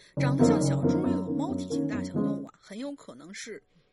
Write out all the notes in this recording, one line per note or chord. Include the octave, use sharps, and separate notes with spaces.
F#1
F#2 F3 A#3 D#4
F#1
F#2 F3 A#3 D#4
F#2
D#3 A#3 C#4
F#2
D#3 A#3 C#4
F#2
F3 G#3 C#4